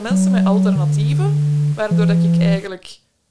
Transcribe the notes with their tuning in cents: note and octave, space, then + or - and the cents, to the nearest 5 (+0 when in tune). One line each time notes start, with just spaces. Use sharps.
F#3 +30
D3 +0
E3 +40